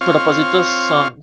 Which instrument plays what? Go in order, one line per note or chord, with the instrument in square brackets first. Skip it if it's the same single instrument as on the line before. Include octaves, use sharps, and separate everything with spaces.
[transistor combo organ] C4 F4 C#5 F5